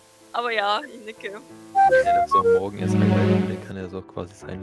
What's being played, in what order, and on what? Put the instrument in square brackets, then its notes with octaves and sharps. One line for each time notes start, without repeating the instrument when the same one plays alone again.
[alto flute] G5
C5
F5
C#6
A#4
[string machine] G#2 F#3